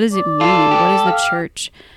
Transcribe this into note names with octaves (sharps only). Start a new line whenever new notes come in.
D5
F4 A4
G4
F5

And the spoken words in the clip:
does it mean? What is the church?